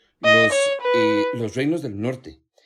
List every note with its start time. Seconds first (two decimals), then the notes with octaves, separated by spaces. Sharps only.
0.25 D#5
0.52 C#5
0.81 B4